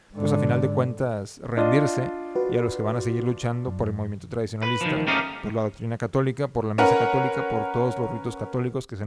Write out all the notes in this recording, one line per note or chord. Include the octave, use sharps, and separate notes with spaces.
G#2 D3
D4 F4 D#5
F#4 B4
F#2
B4
D#3 F3
A3 C#4 G4 A#4 D#5 F5
C#4 A#4 B4 F#5